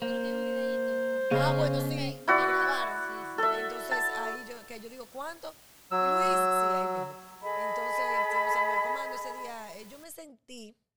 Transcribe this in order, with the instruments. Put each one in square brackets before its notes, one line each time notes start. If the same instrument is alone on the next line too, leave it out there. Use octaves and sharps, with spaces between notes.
[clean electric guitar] A#3 [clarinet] C5
[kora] C#3 [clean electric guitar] B3 D#5 F5
[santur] E4 F#4 D5
A4 E5
A5
[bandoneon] F#3 [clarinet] E6
[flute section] G#4 A4 D#5 B5